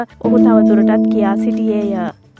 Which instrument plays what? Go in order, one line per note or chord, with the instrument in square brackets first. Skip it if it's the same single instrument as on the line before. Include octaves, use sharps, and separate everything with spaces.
[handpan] A3 E4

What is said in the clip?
ඔහු තවදුරටත් කියා සිටියේය.